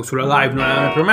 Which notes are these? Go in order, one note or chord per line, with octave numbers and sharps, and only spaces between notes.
E3 G#3 G#4
E2 F#4 A#4 E5